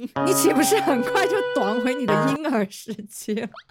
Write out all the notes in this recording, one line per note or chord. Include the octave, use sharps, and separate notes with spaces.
C#3 D#5
G5
B4
D#3 G#3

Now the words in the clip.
你岂不是很快就短回你的婴儿时期？